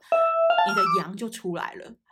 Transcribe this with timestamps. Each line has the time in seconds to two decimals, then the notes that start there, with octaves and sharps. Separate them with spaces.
0.12 E5
0.50 F5
0.58 A5
0.69 F6
0.77 E6
0.86 D6